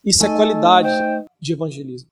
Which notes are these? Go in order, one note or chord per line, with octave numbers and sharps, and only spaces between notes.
A3 D#4 A4 D#5 G#5
C5 G5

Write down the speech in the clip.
Isso é qualidade de evangelismo.